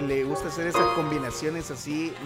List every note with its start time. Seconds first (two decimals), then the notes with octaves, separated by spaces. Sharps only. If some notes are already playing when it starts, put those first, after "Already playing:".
Already playing: G4 C#5
0.30 G4 C#5
0.74 F4 A#4 C#5 C6 D#6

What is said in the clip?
le gusta hacer esas combinaciones así